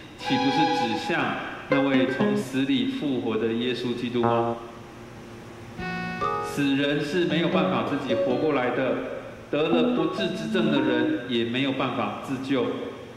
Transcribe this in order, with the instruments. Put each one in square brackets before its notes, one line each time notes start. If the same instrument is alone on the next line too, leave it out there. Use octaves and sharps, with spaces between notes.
[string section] B4 G5 G#5
[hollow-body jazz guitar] C5
C4
G4
G#3
[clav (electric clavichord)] A#2
[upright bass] F3 A#3 [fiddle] F#4
[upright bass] D#3 [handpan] G#4 A#4 C#5 [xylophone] D6 D#6
[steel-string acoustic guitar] F3
F#3
A#4
C#5
D4
[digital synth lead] B3
F#4
A3
D#4